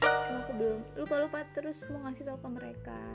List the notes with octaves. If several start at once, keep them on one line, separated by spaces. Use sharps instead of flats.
A#4 D5 D#5 F#5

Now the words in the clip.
Cuma aku belum lupa lupa terus mau ngasih tahu ke mereka.